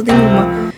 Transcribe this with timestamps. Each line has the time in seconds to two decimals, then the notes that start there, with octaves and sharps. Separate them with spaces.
0.09 C#2 C3 C4
0.32 F3
0.56 A3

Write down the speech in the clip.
nenhuma